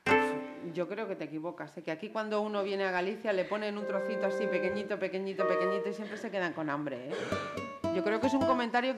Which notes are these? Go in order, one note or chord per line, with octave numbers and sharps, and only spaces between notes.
C4 D4 A4
G3 C5
F#4 A#4 D#5
D5
C#5
E4
A5
E4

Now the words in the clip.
Yo creo que te equivocas, ¿eh? que aquí cuando uno viene a Galicia le ponen un trocito así pequeñito, pequeñito, pequeñito y siempre se quedan con hambre. ¿eh? Yo creo que es un comentario